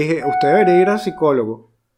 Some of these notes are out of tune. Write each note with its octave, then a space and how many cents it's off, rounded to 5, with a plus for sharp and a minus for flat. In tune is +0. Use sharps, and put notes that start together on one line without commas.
F#5 +0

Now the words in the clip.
dije, usted debería ir al psicólogo.